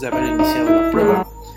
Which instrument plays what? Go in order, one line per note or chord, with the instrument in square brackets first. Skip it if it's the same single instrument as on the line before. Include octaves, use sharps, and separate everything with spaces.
[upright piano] D#4
D#4
E4
A3
G#3
F#3